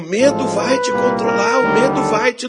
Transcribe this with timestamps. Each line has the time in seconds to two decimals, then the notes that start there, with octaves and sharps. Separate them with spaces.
0.19 A1 A2 F3 G#3 A4
0.54 B4
0.90 C2 A#2 G3 A#3
1.25 A#4
1.60 D#2 D3 G3
1.95 A4